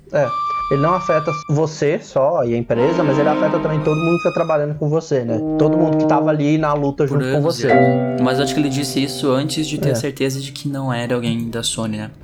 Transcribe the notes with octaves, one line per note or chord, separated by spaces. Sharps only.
D6
G3 C4 D#4 E4 A4 A#4
D#6
D#3
C3 B3 G4 C#5 F5 B6